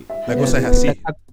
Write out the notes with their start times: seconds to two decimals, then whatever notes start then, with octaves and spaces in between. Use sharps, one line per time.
0.10 E5
0.28 B3
0.46 E3
0.64 B3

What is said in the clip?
La ya cosa es así.